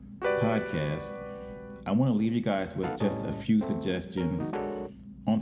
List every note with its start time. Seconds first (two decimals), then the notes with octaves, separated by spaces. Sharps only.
0.22 F#4 G4 B4 D5
2.83 B3 D#4 A4 F5 F#5
3.00 A2 G3 C#4 D#5 A5
3.61 A3 C4
4.18 C#4 A#4
4.39 D#3 D#4 F#4
4.53 G#3 D4 F#4 A4 A#4 C#5